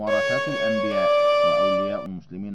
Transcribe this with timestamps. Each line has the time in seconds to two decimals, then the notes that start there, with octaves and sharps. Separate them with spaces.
0.08 C#5
0.50 C#5
0.93 D5